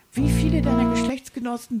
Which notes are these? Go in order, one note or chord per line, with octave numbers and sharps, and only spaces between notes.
A#1
A#3 E4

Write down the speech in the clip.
wie viele deiner Geschlechtsgenossen